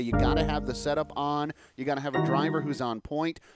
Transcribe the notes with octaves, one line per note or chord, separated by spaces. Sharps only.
G1 D2 G#3 D4 A#4 F5
D#3 G3 E4 F#4 A#5 A#6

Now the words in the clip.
You got to have the setup on. You got to have a driver who's on point.